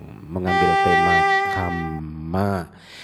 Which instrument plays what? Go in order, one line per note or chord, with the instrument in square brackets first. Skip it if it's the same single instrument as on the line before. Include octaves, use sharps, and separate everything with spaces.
[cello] G4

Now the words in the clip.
mengambil tema kama.